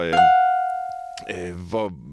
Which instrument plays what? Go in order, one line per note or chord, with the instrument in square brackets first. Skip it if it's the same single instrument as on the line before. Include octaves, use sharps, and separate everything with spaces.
[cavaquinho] F5 F#5